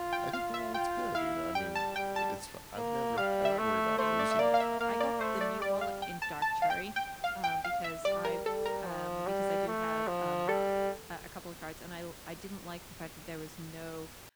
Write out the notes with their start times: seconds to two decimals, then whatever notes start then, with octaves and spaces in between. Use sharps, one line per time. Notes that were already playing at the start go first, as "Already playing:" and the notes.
Already playing: F4
0.13 G5
0.33 F4 F5
0.54 E5
0.74 F4 G5
1.15 E4 F5
1.55 G3 G5
1.75 A5
1.96 G3 G5
2.16 A5
2.78 A#3
3.18 G3 F5
3.45 E5
3.58 A3
3.98 A3 C5
4.19 D5
4.31 E5
4.39 A#3 D5
4.54 F5
4.60 E5
4.80 A#3 F5
5.00 D5
5.20 A3 C5
5.41 D5
5.61 G3 D5
5.81 F5
6.02 G5
6.22 A5
6.42 A5
6.62 F5
6.70 G5
6.96 G5
7.24 F5
7.44 G5
7.64 F5
7.84 E5
8.05 G3 D5
8.25 A#4
8.45 G3 A4
8.66 A#4
8.86 F3
9.27 G3
9.67 A3
10.07 F3
10.48 G3 A4